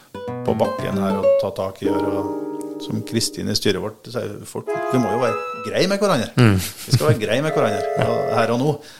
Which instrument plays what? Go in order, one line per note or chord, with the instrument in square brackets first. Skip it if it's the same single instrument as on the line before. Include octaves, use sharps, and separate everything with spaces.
[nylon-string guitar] B4
B2
A2
C5
C3
G3
A4
C#5
[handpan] D4 D#4 G4 G#4 A#4
[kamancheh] E4 F4 [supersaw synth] G#4
[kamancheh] B4 E6
[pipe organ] G#4 A4 D5 E5 F5